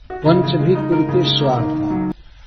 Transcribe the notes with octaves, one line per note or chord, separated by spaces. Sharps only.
F#4
C#3
C#3
G#3
D#4
A#4
C#3
G#3
A#3
D#3
D#3
F#3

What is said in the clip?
पंच भी कुर्ते स्वार्थान